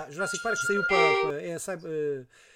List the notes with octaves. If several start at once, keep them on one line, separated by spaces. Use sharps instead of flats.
F6
G4 A#4 C7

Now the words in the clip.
Não, Jurassic Park saiu para. para é, sai, uh,